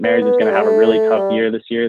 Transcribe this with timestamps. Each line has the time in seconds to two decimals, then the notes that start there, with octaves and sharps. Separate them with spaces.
0.03 B3
0.21 B3
0.41 A3
0.50 G3
0.61 A3
1.16 G3